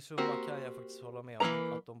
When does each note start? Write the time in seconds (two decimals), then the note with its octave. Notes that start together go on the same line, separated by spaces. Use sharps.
0.18 A#3 C4 F#4 G4 A#4
1.40 E3 A3 A#3 B4 A#5